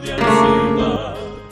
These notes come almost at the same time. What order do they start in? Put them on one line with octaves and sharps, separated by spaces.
C#3 A#3 D4 A3